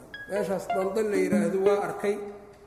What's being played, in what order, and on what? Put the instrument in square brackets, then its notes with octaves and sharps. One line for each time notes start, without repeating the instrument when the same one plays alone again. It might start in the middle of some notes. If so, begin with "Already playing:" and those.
[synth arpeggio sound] G#6
B4
F5
C5
D4
G#3
G#4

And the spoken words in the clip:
Meeshaas dandan la yidhaahdo waa arkay.